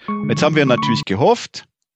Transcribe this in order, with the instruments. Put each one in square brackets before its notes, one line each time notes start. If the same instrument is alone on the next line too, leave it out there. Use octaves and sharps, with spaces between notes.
[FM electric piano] G#3 C#6
D3
F3
D3
A3 C#6
C#6
D3 B5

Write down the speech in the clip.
Jetzt haben wir natürlich gehofft,